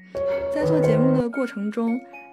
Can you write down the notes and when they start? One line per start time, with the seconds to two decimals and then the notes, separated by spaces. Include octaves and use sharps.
0.15 C#5
0.38 C#5
0.61 D#3 B4
0.84 C5